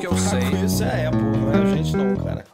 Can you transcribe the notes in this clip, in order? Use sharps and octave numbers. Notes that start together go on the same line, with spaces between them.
F#2
F#2
F#2
B1
B1
A2
B1
G3
D#2
G3
E1